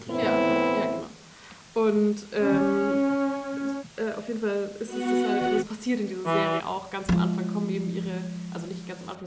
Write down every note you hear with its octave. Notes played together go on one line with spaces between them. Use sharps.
A2 E3 B3 C4 E4
C#4
B3 F#4 F#5
E3
F3 G#3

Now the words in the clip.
Griechenland ja, noch. Ja, genau. Und ähm, äh, auf jeden Fall ist es das halt, und es passiert in dieser Serie auch, ganz am Anfang kommen eben ihre, also nicht ganz am Anfang,